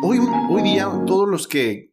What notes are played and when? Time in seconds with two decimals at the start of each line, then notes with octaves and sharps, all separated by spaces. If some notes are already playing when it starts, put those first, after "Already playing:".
Already playing: C#3 A#5
0.12 F#3 A#3
0.28 A#5
0.32 E2 G#5
0.52 D#3 G#3 B3 D#4
0.72 G#2
0.92 F#3 A#3 C#4